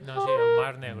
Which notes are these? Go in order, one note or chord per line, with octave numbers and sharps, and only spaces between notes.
G4
C5
A#4